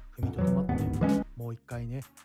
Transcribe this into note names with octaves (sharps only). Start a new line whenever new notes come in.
F2
E3 F#3
D1 G#1 D#2 B3
E3 G#3 C#4